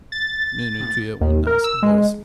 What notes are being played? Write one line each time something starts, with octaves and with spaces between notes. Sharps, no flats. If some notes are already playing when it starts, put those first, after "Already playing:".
A6
D#2
A#4
E6
G#3